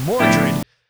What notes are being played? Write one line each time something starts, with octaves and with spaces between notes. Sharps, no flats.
A2 F3 B3 D4 E4 G4